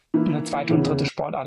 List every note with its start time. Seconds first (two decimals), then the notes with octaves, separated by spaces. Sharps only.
0.14 E3 A#3 E4
0.69 E2 C#3 E3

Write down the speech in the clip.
eine zweite und dritte Sportart.